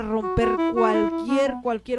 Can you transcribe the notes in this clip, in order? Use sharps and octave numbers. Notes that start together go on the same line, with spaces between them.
F#4
F#4
E4
F#4
E4
E4
C#4
B3